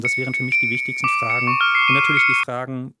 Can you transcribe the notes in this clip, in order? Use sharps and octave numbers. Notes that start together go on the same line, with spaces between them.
C#7
C#7
D7
D7
D6
C#7
C#6
F6
C7
D#7
C#7